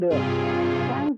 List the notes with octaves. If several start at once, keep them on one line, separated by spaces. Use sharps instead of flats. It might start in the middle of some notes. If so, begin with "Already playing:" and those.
G2 C3 F4 G#4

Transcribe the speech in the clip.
đường sáng